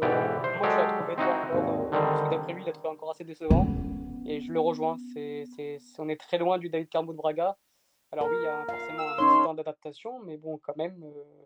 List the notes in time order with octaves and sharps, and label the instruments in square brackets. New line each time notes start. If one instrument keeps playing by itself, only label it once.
[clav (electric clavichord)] G#2 B2 E3 G4 D5
C5
F#3 G#3 G4 A4 D5
C4 D#4 E4 F#4
G#1 D#2
D3 D#3 G3 C4
[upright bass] B3 C#4
[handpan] A#4
F5
[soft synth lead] E6
[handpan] C#4 D#4 C#5 [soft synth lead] C6